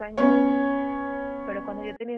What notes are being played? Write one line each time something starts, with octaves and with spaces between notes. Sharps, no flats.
B3 C#4 C#5